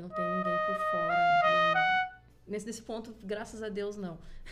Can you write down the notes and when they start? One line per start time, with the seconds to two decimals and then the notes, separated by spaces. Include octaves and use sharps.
0.13 D#5
0.45 D#5
0.78 D#5
1.10 F5
1.42 D#5
1.75 F#5